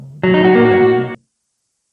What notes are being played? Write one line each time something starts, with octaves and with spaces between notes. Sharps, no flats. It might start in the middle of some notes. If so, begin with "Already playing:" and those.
F#3
D#4
F#4
A#3
F#4